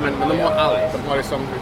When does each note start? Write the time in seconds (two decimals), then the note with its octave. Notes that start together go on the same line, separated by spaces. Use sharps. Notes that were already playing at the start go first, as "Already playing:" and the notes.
0.19 G5
0.29 C5
0.38 D#5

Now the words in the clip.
Men, men de har allt. De har liksom,